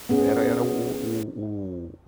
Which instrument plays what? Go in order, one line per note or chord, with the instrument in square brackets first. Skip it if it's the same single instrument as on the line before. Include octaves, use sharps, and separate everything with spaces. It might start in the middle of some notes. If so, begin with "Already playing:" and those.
[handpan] B3 C#4 G#4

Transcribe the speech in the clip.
era, era o, o,